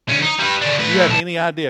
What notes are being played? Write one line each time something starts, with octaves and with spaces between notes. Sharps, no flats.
D3 C#4
D#4
G3 B4
C#3 D4
A3 B4
B1 A5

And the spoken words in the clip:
Do you have any idea?